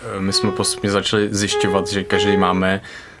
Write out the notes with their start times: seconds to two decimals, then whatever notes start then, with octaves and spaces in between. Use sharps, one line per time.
0.29 F#4
1.51 G#4
2.11 G#4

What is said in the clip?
eh, my jsme postupně začali zjišťovat, že každý máme